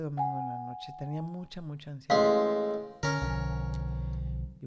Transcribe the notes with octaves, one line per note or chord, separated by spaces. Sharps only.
F#5 G#5
A1 G#3 F5 C6
D3 C#4 A#4
B1 D3 F3